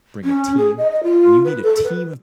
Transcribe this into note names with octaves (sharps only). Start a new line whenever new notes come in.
C#4
G#4
D#5
D#5
F4
B4
A4
B4